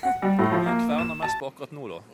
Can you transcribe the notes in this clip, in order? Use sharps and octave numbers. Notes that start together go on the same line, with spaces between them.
F#5
G3
A2
F3
A#3
E7
A5